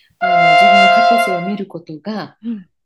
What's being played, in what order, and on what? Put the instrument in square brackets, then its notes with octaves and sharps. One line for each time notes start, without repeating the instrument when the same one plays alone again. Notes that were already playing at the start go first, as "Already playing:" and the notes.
[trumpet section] C5 E5 F5